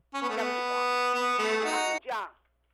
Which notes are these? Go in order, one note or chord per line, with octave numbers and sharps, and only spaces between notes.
C#4
B3
A3
B3
B3
A3
G#4
D#4 F#4